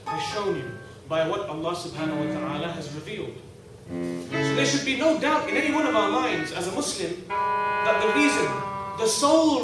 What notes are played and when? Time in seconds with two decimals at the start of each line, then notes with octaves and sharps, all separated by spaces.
0.06 A4 G#5 D#6
0.30 C5 C#5 E5 G5
1.96 F#3 D#4 D5
3.87 F2
4.29 C#3 E4 A4
5.46 D#4 C#5
5.70 D4
6.09 D#6
6.30 F#4
7.30 G3 G#3 B5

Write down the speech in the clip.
has shown you. By what Allah subhanahu wa ta'ala has revealed. So there should be no doubt in any one of our minds as a Muslim that the reason, the sole